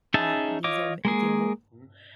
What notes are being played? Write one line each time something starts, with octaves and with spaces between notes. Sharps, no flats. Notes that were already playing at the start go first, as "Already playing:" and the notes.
C#4 D#4 G#4 E5 A5
F4 C#5 D#5 D6
G#3 A#3 G#4